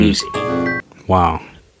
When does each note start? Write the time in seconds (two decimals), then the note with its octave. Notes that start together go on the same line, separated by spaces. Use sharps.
0.20 C#6
0.34 G#2 B2 A3 G#4 D5
0.47 F2
0.66 G6 B6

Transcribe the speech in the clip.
music. Wow.